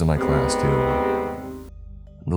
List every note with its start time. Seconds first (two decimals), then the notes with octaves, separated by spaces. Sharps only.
0.16 C3 D#3 G3 G#3 B3 C4